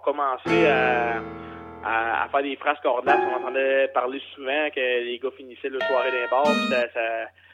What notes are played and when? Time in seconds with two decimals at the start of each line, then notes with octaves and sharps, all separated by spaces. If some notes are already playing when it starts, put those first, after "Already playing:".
0.45 E1 E3 A3 A4 F5 C#7
3.06 F4 F#4 G5 G#5
5.81 A#4 E5
6.45 G#3 A#3 B3 D#5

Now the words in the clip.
commencé à, à, à faire des phrases cordelaces. On entendait parler souvent que les gars finissaient le soirée d'un bar, puis ça, ça,